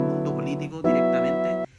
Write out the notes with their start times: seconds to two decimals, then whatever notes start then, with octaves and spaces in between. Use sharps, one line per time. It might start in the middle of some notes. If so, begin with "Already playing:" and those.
Already playing: D3 F#3 B3 E4
0.84 F#3 B3 E4 E5